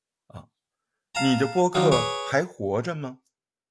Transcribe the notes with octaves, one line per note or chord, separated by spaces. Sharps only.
F5 A5 A#5
D#3 F#3 D4 D#4 F4
G#4 B4 C#5 C#6 D6